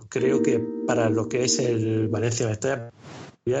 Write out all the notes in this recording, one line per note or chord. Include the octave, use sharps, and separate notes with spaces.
A#3 B3 D#4 E4 G4 A#4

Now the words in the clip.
creo que para lo que es el Valencia Mestalla,